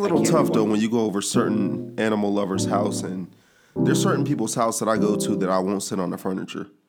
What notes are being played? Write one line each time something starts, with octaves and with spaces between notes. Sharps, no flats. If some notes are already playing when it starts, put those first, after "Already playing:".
E3 A3 C#4 F4
B2 G#3 C4 F4
A2 F#3 B3 D4
C3 E3 G3
E3 G3 C4